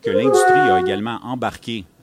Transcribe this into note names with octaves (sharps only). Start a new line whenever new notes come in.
A#4
C5
G#4
F#4